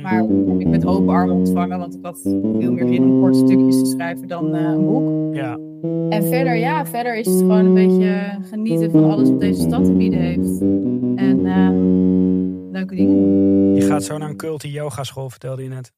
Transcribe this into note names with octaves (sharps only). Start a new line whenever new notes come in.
A2
G2
F#2
E2
F#2
G2
A2
A2
B2
B2
C3
D#3
E3
F#3
E3
D#3
C3
F#2
E2
F#2
F#2
E2
F#2
G2
B2
B2
C3
F#2
F#2
G2